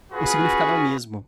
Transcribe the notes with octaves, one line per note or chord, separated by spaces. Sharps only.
C#4 F4 F#4 G#4 B4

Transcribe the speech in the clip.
o significado é o mesmo.